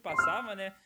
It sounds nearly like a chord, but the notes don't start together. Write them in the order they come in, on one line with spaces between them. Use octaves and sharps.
C7 C6 F6 E6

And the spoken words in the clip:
passava, né?